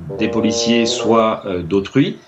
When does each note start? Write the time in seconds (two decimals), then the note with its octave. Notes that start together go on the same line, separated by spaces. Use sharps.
0.09 G2
0.18 A#2
0.88 B2
1.00 A#2